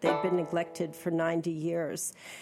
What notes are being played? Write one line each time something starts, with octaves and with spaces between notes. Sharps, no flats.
E3 A4 D5 F#5